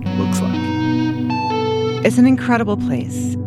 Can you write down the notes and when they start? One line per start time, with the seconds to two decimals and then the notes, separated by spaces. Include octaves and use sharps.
0.06 F#3
0.54 D#4
1.30 A5
1.50 A4